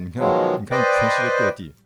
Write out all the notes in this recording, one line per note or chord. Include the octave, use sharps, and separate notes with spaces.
B2 D#3 F3 F#3 G#3
B4 C5 D5 D#5 G5